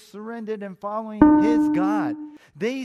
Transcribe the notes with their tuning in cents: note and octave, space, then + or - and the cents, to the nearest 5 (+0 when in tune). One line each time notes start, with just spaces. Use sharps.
D4 +45